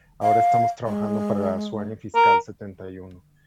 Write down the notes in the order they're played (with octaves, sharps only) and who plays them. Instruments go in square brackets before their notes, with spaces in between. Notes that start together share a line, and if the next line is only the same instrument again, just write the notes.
[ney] F5
G#3
[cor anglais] A#4